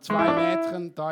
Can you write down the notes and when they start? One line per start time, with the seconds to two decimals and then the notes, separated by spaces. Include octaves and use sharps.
0.10 G#3
0.19 E4
0.28 D4
0.37 E4